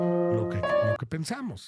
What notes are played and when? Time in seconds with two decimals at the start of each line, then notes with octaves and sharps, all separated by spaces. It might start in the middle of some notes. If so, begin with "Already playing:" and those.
Already playing: F3 D#5
0.63 C#5
0.70 D5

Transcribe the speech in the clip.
lo que, lo que pensamos.